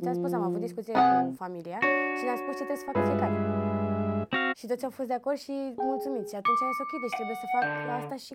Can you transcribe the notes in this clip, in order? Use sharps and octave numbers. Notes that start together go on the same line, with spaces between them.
F3
C3 B3 G#4 F#5
D4 F#4 C#5
G2 G#3 F4 G#4 B4 E5
C4 F#4 F5
G#4 G5
D6 C#7
F#5
D3 G6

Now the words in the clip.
ți-am spus, am avut discuție cu familia și le-am spus ce trebuie să facă fiecare. Și toți au fost de acord și mulțumiți. Și atunci ai zis, ok, deci trebuie să fac asta și